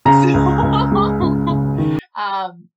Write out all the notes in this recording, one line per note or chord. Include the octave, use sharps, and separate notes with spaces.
C#3 A#5
C#2
C#2
G#3
C#2
C#3
D#3